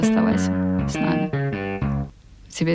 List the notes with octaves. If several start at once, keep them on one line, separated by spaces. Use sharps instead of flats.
A3
F#2
C#2
D#3
C#3
G2
C#2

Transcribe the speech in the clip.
оставайся с нами тебе